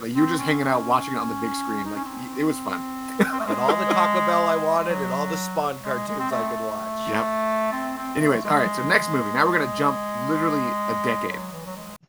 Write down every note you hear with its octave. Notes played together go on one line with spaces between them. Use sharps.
C4
C#4
D#4
C#4
C4
C4
A3
G#3
G#3
F#3
G#3
G#3
C4
A3
C4
C4
A3
G#3
F#3
E3
F#3
G#3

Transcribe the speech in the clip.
Like you were just hanging out watching it on the big screen. Like it was fun. and all the Taco Bell I wanted and all the Spawn cartoons I could watch. Yep. Anyways, all right. So next movie. Now we're gonna jump literally a decade.